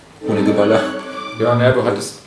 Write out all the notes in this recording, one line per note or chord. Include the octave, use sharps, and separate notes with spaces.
G3 C4 D#4 A4
C#5 F#6
D6
A#2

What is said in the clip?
ohne Geballer. Ja, naja, du hattest.